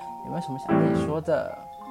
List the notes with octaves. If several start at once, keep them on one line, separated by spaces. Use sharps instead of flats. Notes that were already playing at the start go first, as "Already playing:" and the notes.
A2 E3 G3 C4 E4